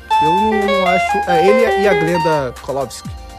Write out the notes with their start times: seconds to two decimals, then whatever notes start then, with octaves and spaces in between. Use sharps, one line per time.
0.11 A5
0.52 G4
0.68 C#5
0.86 F5
1.09 G#5
1.29 G5
1.48 C5
1.67 G4
1.91 G#4
2.15 A#5